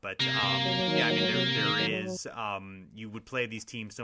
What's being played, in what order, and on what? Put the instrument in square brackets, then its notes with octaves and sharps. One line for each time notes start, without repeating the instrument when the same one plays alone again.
[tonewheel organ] C3 [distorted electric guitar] A#3
[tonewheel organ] C3
F#3
D#3
F#3
C3
D#3
F#3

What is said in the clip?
But, um, yeah, I mean, there there is, um, you would play these teams so